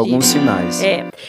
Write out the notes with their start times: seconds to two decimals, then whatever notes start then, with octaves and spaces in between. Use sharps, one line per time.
0.21 F3 B3 D4 G4 D5